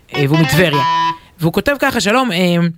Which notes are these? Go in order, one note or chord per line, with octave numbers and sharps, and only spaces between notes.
F#4
E4
C4
D4
E3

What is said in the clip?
אה, והוא מטבריה. והוא כותב ככה, שלום, אה,